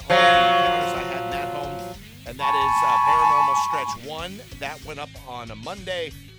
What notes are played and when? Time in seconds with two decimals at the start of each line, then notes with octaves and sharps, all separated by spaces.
0.10 F3 F#3 F4
2.41 G#5 A5 B5 C#6